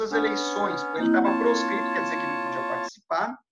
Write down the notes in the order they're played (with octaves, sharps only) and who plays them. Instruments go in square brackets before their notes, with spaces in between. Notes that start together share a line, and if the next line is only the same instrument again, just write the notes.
[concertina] B3 C#4 [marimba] D4
[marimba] A#3 C4 E4 [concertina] D#4
[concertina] F4 C#5 A5